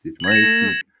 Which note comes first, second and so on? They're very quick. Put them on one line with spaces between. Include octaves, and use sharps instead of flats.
F#7 G#6 A#6 E7 C#7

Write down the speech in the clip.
тийм. Манай ээж нэг